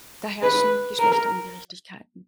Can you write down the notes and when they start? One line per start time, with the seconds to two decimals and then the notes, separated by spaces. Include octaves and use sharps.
0.43 B4
0.99 A#4